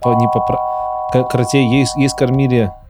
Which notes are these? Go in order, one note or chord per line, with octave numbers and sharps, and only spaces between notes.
D#5 F#5 G5 B5 C#6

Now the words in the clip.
не па карацей есть есть кармілі